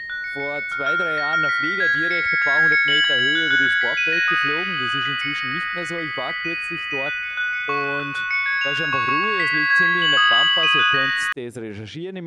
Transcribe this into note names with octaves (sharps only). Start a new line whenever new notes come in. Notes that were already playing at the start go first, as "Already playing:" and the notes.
Already playing: A#6
F#6
C#7
C#7
C#7
F6
F6
F6
A#6
F6
B6
B6
G#6
G#6
C#7
C#7
G#6
G#6
C#7
F#7
G#6
G#6
F#6
F#6
F#6
B6
D#7
A#6
D#6
D#7
B6
F#7
F#7
B6
C#7
A#6
A#6
F#6
F#6
B6
F#7
B6
D#7
D#7
F#7
D#7
F#6
C#7
F#6
C#7
C#6
C#6
F#6
F#6
C#7
G#6
F7
G#6
C#6
C#6
C#6
B6
G#6
G#6
B6
F#7
D#6
F#7
F#7
D#7
F#6
A#6
A#6